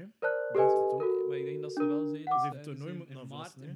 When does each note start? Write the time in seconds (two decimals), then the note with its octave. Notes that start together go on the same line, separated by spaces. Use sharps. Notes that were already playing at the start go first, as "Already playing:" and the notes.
0.22 A#4 C5 D5 A5 F#6
0.55 G4 A4 B4 D#5 G#5
1.00 F#4 A4 A#4
1.77 D4 A#4
2.27 F#5 D6